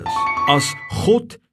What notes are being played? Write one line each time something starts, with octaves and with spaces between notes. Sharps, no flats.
A5
C#6
C#7
C#6
B6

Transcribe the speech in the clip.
is as God